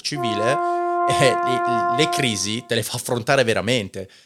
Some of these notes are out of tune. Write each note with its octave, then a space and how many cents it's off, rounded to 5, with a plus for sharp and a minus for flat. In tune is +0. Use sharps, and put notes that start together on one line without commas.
F4 +0